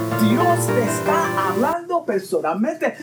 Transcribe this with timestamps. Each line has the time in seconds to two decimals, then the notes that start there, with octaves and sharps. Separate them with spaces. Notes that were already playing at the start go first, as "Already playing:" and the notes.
Already playing: A2 F3
0.11 A#2 F4
0.30 G3
0.40 A4
0.49 A#2
0.68 G2 A#4
0.87 E3 C5
1.06 G3 C5
1.24 A#2 D5
1.44 G3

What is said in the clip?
Dios te está hablando personalmente.